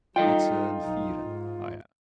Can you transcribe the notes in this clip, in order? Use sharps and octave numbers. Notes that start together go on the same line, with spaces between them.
G3 D#4 F4 A4 D#5 G5
B1 D#4
G#2